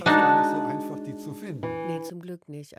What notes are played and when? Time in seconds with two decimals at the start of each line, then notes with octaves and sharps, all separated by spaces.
0.06 G#3 D4 D#4 F#4 F#5 A5
1.63 E3